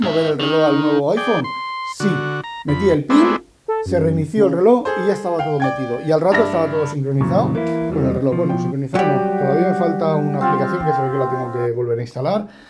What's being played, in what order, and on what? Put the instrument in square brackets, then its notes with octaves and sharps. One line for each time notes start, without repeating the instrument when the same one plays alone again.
[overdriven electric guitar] G#2 E5
D#3
[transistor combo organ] G#4 D5 G5
C6
D3 F#4
A#5
F2 B5
G#3 A3 B3 C4 D4 E4
[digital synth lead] A4
F#2
C#3
[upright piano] G#4 A4 C5
F5 G5
D5 G5 G#6
G2 D4 E5 A#6
[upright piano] F1 F#2 C#6 [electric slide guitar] A#2 C#3 E3
[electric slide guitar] E3 E4 [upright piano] A#3
[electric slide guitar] E2 G3 [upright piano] D3 E3 F#3
[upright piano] D#5
[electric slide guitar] B2 F3
[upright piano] G5
[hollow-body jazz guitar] F#3 G3 [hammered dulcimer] F#4 G4
[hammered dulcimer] C4 F4 G4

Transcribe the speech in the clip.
mover el reloj al nuevo iPhone? Sí. Metí el pin, se reinició el reloj y ya estaba todo metido. Y al rato estaba todo sincronizado con el reloj. Bueno, sincronizado no. Todavía me falta una aplicación que se ve que la tengo que volver a instalar